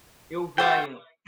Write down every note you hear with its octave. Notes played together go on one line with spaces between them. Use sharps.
A3 F4 F#4 G5 G6